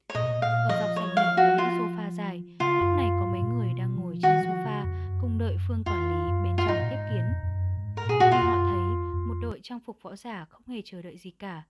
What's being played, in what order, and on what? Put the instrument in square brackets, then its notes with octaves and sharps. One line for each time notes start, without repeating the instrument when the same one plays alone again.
[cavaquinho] C#5
[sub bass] A#2 [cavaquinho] D#5
[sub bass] B2
A#2
B2
[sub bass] A#2 [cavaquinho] F5
[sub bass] F3 [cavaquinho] D#5
[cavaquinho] C#5
F5
F#4
F4
[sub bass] C#3 [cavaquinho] F4
[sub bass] F#2
F#2
G#2
G#2
A#2
B2
F3
[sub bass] D#3 [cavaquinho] F#4
[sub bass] F#3
F3
C#3
F2
F#2
[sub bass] F2 [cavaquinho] F4
[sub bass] F#2
[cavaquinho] F4
[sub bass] G#2 [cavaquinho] D#4
[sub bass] A#2
G#2
A#2
F2
F2
F#2
G#2
[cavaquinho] A#4
[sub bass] A#2
[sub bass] B2 [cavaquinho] G#4
[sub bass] A#2 [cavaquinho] F#4
[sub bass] B2 [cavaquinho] F4
[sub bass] F2
F#2
F#2
F2
F2